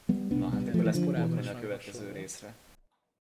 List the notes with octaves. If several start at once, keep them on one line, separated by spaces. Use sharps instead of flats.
G3 B3
C2 B2 B3 D4
G3 B3
F3 A3
E3
D3 F3
B2 E3